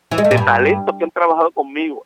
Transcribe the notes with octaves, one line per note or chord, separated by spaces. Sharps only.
E3
G#3
A3
A#2
G2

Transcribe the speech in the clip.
de talentos que han trabajado conmigo.